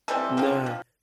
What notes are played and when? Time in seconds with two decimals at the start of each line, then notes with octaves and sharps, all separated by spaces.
0.08 E3 G3 C4 A4
0.37 D3 F3 C4
0.66 F3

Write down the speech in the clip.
на